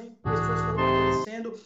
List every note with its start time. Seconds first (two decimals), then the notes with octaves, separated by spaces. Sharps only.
0.25 C#2 A2 E3 D4 F#4 G#4
0.78 C3 D#4 A5 C6